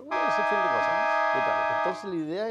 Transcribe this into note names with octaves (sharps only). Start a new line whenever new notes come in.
D#4 E5 G#5 C6 D6 D#6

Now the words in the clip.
un sinfín de cosas, de trámites. Entonces la idea